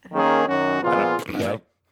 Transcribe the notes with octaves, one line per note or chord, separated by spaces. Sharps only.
D#3 A#3 C#4 G#4
F#2 D#3 F#3 C#4 F#4
A#2 F3 B3 F4 G#4